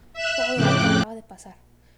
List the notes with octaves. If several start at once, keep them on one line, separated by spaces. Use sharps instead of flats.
E5 E6 F#6
F2 A2 C#3 G5 D6 F#6